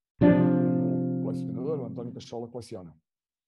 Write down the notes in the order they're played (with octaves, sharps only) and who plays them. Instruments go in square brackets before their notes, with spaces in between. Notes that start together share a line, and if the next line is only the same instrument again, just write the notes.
[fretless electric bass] C3 F3 D4